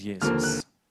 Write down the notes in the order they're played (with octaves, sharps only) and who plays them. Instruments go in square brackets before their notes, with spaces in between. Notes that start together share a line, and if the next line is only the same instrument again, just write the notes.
[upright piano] D#2 D3 F3 A#3 F6
F#6